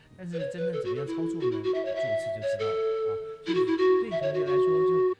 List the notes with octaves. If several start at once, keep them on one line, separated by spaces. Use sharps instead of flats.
B4
C#5
B4
A4
F#4
A4
E4
F#4
E4
F#4
E5
C#5
E5
C#5
A4
E4
F#4
E4
F#4
E5
C#5
F#4
F#4